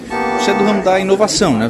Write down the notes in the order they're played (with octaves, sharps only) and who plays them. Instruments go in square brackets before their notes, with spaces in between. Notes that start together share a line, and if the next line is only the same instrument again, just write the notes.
[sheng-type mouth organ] A#3 B3 G4 A5 C#6